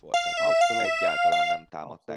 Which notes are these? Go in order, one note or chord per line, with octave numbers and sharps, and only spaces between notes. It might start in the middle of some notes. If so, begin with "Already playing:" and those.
F5
E5
F5
E5
F5
F5